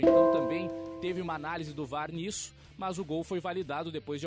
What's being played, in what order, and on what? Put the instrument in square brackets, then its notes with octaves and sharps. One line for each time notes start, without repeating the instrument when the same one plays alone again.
[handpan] E4 C5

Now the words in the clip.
Então também teve uma análise do VAR nisso, mas o gol foi validado depois de